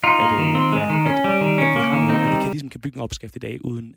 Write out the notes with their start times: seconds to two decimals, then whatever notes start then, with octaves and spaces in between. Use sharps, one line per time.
0.04 D#4 F4
0.21 A#3
0.38 D#3
0.55 C4
0.72 G#3
0.90 D#3
1.06 C#4
1.24 G3
1.41 D#3
1.58 C#4
1.76 A#3
1.93 D#3
2.09 C4 D#4
2.27 G3